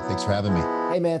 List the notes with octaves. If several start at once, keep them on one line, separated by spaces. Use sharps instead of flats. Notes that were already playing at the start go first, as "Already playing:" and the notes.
Already playing: F#3 B3 E4
F3 G#3 B3 E4